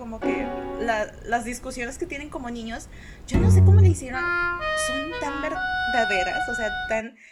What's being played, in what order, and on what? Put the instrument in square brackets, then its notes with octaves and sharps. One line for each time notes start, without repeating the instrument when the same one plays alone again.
[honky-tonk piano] B3 C#4 F#4 G4 C#5 F#5
[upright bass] F#2
[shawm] F4
D#5
B4
C#4
F#5
F#5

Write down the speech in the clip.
como que las discusiones que tienen como niños, yo no sé cómo le hicieron, son tan verdaderas, o sea, tan,